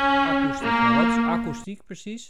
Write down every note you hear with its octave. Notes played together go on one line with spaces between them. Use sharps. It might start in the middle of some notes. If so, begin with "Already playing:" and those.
Already playing: C#4
A#3